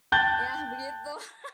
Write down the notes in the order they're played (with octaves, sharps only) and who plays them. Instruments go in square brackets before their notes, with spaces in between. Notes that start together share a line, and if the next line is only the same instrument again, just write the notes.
[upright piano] G5 A5 F#6 G6 A6 G7